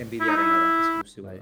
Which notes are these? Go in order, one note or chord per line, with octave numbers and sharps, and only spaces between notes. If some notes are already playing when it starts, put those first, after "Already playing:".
E4
D#4
E4